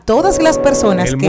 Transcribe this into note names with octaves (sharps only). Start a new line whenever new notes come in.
E2 B2 D3 C#5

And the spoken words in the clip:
todas las personas El que